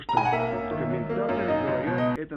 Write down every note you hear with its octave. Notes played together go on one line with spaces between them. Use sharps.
A#5
B1 G#5
F#5
A#3 E5
F#2
D#3
F#3
A#3
F#2
D#4 D#5
C#2
B2
D#5